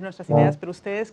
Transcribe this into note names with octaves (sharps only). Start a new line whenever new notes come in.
A#2 D3